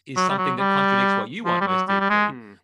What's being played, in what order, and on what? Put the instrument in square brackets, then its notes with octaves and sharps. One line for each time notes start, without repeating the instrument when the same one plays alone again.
[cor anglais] F#3
G3
F#3
G3
F3
G3
F#3
G3
G3
G#3